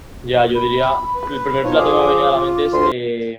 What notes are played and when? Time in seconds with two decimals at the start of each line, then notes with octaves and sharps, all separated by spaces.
0.55 B5
1.16 B4
1.64 B2 F3 D#4 C#5
1.78 G#4 D6
2.34 F4
2.73 D2 C6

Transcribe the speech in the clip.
ya, yo diría, el primer plato que me ha venido a la mente es eh,